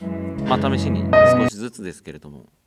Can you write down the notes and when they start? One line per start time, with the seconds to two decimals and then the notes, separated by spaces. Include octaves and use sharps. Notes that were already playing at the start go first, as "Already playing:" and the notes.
Already playing: F#2 E3 G#3
0.34 F#2 C#3 E3 G#3
1.13 B2 G#3 B3 D#5